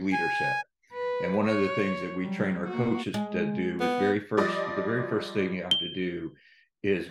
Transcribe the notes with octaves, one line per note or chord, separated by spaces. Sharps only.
G#5
B4
C#5
F#3 G3
A#3 F#4
G#3
B3
F3 G3 D5 D#5
G7